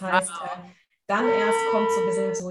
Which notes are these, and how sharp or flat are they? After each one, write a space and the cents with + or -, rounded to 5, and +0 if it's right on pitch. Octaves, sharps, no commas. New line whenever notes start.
A#4 -45 B5 -5